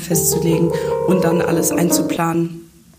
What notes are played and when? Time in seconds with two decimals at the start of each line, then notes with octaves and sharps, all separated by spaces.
0.12 D#2 D3 F#3 G4 A4
0.32 G#4 A#4
0.51 A4 B4
0.71 A#4 C5
0.91 A#4 C5
1.11 B4 C#5
1.31 A4 B4
1.50 D#4 F4
1.71 D4 E4
1.90 C#4 D#4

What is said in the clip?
festzulegen und dann alles einzuplanen,